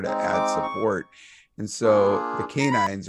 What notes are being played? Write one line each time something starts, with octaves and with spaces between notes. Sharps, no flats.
G#3 C4 D#4
D6
C#6
A#3 D4 F4 G#4
A#5
B5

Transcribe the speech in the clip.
to add support. And so the canines